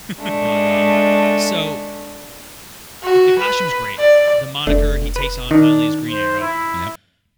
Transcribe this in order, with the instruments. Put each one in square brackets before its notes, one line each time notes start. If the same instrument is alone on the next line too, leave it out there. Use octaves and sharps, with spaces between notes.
[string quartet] G#3 A3 D4
[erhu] F#4
B4
D5
[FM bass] F1 [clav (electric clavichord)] A3 D4
[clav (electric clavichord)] B4
[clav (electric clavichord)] D#3 [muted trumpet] D4 [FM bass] D#4
[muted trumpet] C5
E4